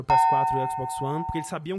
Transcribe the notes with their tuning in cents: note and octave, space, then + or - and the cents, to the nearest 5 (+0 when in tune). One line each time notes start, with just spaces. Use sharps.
F#5 +30 A#5 -40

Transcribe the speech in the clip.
o PS4 e o Xbox One, porque eles sabiam